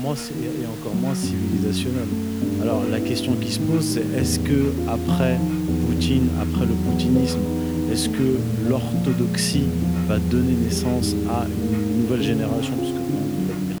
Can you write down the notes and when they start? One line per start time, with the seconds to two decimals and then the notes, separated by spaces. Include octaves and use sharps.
0.03 A#3
0.34 D#3
0.63 D#3
0.93 F#3
1.23 F#2
1.52 F#2
1.82 F#3
2.11 A3
2.42 G2
2.71 B3
3.00 E4
3.30 A2
3.59 D#3
3.90 G3
4.19 E2
4.49 C#4
4.78 F4
5.08 F3
5.38 D#3
5.68 E2
5.97 E2
6.27 D#3
6.56 F#3
6.86 E2
7.15 B3
7.45 D#4
7.75 D#3
8.05 A3
8.34 A#2
8.64 A#2
8.94 F3
9.23 G#3
9.53 E2
9.82 F3
10.12 E2
10.41 E2
10.70 G3
11.01 G#2
11.30 G#2
11.60 A#3
11.89 D4
12.19 C#3
12.49 C4
12.78 F4
13.09 D3
13.38 F#3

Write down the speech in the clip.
moins, et encore moins civilisationnelle. Alors la question qui se pose, c'est est-ce que après Poutine, après le poutinisme, est-ce que l'orthodoxie va donner naissance à une nouvelle génération? Parce que quand même, Vladimir